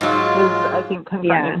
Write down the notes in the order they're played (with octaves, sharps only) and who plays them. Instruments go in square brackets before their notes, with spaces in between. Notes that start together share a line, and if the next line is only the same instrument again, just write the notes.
[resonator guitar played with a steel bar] G#2 F#3 [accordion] G#3 F4